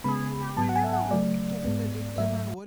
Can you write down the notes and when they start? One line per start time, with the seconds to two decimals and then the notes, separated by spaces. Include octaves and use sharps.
0.04 C#3 G#3 B3 B5
0.57 G#2 F#3 B3 A5
0.69 F#5
0.76 G#5
0.84 E5
0.93 F#5
1.11 C#3 F#3 A3 D5
1.64 G#2 G#3 B3
2.18 G#2 F#3 A3 E5